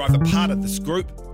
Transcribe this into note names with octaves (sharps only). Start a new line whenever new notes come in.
C#3
E3
G3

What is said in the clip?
either part of this group